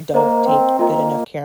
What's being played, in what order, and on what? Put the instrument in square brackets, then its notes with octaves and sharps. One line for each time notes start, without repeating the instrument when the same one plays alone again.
[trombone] A#3 [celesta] C5 D#5 A#5
[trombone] C4
[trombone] A#3 [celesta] F4 A#4 D#5 A#5